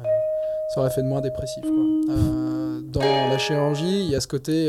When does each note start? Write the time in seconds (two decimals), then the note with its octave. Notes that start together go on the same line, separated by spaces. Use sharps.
0.04 D#5
1.63 D#4
3.00 D#4 G#4 D5